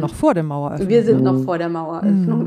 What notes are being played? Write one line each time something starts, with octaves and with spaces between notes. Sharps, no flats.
C3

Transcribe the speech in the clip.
noch vor der Maueröffnung. Wir sind ne? noch vor der Maueröffnung Mhm.